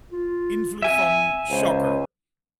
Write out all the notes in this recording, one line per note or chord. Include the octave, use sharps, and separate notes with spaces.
F4
C4 E5 G#5
C#2 C5